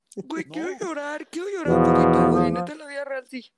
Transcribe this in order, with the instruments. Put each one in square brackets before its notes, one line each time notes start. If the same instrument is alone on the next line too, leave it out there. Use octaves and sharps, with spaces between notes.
[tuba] E2 [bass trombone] B2 [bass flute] F3